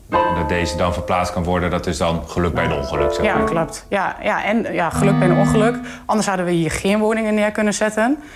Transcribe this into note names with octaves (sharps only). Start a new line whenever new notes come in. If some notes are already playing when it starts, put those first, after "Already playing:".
D#4 C5 A5 B5
B2 F#3 F5 F#5 B5
E5
F4 A4 B4 D5 E5
C#3 A3 D#4 F#5 C#6
D#3 A#3 B3